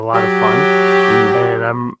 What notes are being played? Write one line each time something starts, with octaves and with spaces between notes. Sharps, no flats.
F#3 G4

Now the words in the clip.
lot of fun. Mhm. and I'm